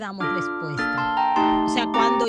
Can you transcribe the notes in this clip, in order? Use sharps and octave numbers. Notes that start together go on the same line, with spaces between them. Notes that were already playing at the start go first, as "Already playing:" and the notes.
D4 F4 A4 D6 F6
A#3 D4 A4 F6 A6
A5 C6
G5 A#5
A3 D#4 G4 A5 C6
C4 G4 A#5 D6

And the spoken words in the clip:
damos respuesta? O sea, cuando